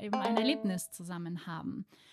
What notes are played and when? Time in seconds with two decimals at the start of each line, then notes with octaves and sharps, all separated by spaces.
0.13 C4
0.25 A#3
0.37 A3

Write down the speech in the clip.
eben ein Erlebnis zusammen haben.